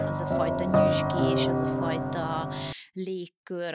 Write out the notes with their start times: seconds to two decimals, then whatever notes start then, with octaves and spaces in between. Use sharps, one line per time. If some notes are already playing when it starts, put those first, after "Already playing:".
Already playing: G1 D#5
0.31 F2 E5
0.74 G1 D#5
1.18 C3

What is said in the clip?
az a fajta nyüzsgés, az a fajta légkör,